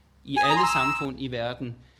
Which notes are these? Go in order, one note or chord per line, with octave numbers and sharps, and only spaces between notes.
G#5
D#6
A#5
C6
E6